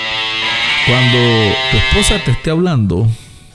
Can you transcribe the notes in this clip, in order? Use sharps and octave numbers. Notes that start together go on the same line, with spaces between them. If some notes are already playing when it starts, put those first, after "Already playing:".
Already playing: A2
A#2
D3
C3